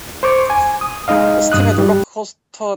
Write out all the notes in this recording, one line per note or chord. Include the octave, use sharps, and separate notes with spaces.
C5 C#6 D6
G#5
D#6
G#3 D#4 D#5 F5
G2 D#6 F#6
G3